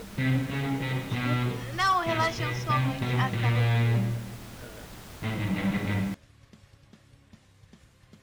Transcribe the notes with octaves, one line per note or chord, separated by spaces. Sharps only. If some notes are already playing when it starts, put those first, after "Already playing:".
C3
C#3
C3
B2
A#2
B2
C3
B2
A#2
A2
G#2
G2
G#2
G#2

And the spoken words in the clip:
Eu vou ter que abrir a minha calculadora. Não, relaxa, eu somo aqui. Ah, você tá rolando aí, né? É. Eu vou